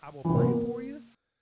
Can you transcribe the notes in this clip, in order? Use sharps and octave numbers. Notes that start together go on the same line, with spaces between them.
E3
C3
A#2
B3
A#3